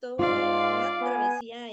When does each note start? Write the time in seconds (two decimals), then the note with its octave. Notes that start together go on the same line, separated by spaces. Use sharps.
0.19 G#2 F4 D5 F5 C6
1.01 B3 G#5